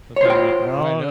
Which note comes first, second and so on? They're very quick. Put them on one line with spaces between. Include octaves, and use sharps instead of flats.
C#5 C5 F4 G5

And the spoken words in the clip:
Totalement. Alors Ouais, là.